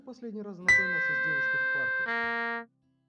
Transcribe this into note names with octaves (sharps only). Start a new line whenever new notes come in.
C5 B6
A#3